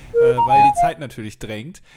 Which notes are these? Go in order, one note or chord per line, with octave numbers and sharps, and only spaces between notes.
A#4
A#5
G#5
F5